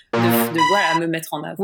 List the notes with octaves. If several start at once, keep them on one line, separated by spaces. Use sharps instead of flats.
A#2
B5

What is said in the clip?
de, de voilà, me mettre en avant.